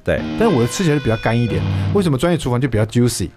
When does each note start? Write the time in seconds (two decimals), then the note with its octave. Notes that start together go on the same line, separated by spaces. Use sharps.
0.18 A#3 D#4
0.46 B4 C6
1.49 G2 D#3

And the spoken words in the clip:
对，但是我的吃起来就比较干一点。为什么专业厨房就比较 juicy？